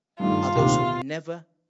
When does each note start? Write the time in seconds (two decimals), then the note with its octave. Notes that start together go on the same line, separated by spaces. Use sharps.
0.20 G2 D#3 A3 F4
0.55 D2 C3 D#3 A#3